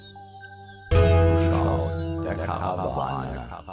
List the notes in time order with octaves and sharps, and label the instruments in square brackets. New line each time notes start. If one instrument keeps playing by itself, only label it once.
[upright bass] F2 D#3 [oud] E3 G#4